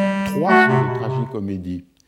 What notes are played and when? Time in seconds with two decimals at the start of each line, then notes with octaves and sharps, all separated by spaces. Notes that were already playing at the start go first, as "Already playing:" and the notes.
Already playing: G3
0.48 A3 F#4
0.67 C3
0.87 B2
1.06 C3